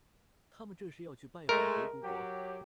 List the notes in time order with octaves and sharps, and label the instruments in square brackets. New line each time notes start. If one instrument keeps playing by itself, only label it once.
[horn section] G#3 A3 [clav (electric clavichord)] A#4
[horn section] F#3 G4